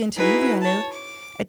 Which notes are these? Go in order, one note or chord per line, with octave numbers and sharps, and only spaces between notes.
D#4 E4 F#4 G#4 B4
C#5 A5
D6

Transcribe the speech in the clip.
interview, vi har lavet, at